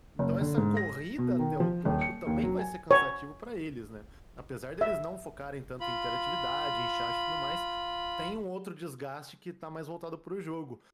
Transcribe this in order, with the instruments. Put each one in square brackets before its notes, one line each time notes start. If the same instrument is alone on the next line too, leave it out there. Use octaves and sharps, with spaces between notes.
[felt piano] F#1
D3
G#2
A#6
B2
D#3
F3
D#1
C#7
D#2
F#3
G#5
[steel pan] C#5
E5
[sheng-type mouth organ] F4 B5